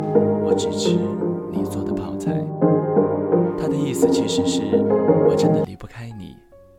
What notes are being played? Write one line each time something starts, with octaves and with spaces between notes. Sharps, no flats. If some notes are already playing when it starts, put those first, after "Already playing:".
Already playing: G#2 D#3 G#4
G#2 A#4
G2 A#4
F3
F3
G2
G2
D#3
D#3 G#4 C5
G2 A#4
F3 A#4
C#3
F2 A#4
F2
G#2 A#4
G#4 C5
D#3 A#4 C#5
A#4
D#3 G#4